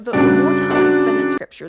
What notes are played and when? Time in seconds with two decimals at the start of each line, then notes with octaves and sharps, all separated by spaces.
0.13 F#2 C#3 G3 D4 F#4
0.70 D4 F#4